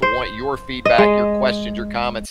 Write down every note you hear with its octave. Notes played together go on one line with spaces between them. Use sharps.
C5
D#5
G#3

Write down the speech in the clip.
want your feedback, your questions, your comments